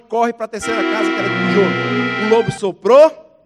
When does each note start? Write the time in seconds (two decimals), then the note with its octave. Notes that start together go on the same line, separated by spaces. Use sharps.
0.62 C4 E4 F#4 A#4 E5
1.16 B2 F#3 F4
1.67 B3 G#4
2.07 G5